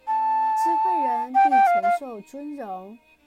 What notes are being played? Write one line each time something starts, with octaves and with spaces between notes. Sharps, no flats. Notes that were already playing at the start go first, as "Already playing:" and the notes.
A5
G5
G5
F5
F5